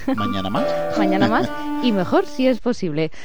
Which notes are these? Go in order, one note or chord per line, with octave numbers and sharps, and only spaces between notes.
D6 F6
E3 B3 C4 D5
D#4 E4 F5
D4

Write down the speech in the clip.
mañana más. mañana más y mejor si es posible.